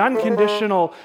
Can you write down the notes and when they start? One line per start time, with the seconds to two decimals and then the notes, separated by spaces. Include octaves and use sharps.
0.15 A3
0.22 F3
0.29 A#3
0.37 G#3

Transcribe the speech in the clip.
unconditional